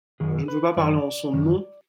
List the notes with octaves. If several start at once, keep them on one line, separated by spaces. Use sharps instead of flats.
F#2 D#3 G#4
B4
F#2 D#3 D5
F#2 D#3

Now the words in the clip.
Je ne veux pas parler en son nom,